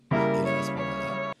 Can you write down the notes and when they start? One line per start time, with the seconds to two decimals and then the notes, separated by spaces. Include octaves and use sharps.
0.11 C#3 G3 A#3 E4 A#4
0.44 C#5
0.76 C#5